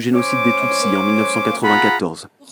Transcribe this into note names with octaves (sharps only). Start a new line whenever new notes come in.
C#4 C5 C#5 D6
F4 G#4 F#5 A#5 B5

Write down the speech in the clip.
génocide des Tutsis en 1994.